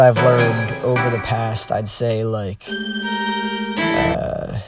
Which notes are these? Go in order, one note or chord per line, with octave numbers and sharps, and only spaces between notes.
F3 F#3 A3 B3 E4 F#4
C3 G3 C4 G#4 G5
E4 F#4 G4
G#3 A3 G4 G6
A#4
E3 E4 A4